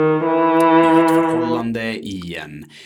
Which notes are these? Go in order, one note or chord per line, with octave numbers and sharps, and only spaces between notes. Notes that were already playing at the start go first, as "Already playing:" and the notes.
Already playing: D#3
E3